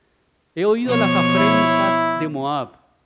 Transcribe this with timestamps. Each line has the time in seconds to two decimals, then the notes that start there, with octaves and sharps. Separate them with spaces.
0.85 B2 F3 C#5
1.37 E4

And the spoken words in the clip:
He oído las afrentas de Moab